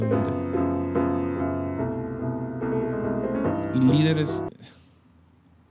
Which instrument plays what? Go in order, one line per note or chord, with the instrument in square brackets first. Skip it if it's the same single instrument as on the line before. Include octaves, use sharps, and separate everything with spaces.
[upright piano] C4
F#2 C#3 F3 B3
F#2 C#3 F3
F#2 C#3 F3 B3
F#2 C#3 F3
C2 B2 A3
C2 B2
C2 B2 A3
A3
A3
G#3
C2 B2 G#3
A3
C4
C#4
G2 E3 D#4
G2 E3
E3 F#4